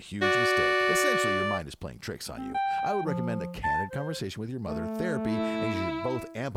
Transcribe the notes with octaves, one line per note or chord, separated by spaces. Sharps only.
F#4 D5
C4
G5
F3
A5
C5
A3
E4